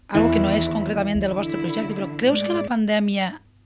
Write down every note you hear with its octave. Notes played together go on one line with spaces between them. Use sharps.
E2 D#3 E3 E4
D3 E4
A2 G#3 D5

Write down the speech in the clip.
algo que no és concretament del vostre projecte, però creus que la pandèmia